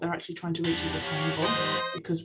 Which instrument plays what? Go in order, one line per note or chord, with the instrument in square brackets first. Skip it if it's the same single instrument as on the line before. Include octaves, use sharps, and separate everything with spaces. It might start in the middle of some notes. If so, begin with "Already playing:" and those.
[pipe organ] E2 G3 D4 [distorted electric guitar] F3 B3
[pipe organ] G4 C#5 F5
[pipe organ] D#3 G3 [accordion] C5 C6 [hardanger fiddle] D#5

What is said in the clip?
they're actually trying to reach is attainable because